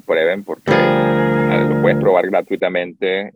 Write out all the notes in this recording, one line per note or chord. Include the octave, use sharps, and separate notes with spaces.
D2 F3 G3 G#4 A#4